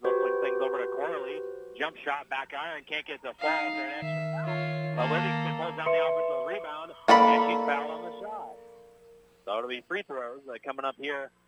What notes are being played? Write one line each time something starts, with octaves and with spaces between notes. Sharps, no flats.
F#4 G4 B4 C5
D#4 F5
D#3 E5
F4 C#5
A#3 A4
B4 E5 C6 C#7
A#3 A4 D5 B5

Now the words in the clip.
They'll swing things over to Corley. Jump shot, back iron, can't get the fall after an extra bounce. But Livingston pulls down the offensive rebound, and she's fouled on the shot. So it'll be free throws uh, coming up here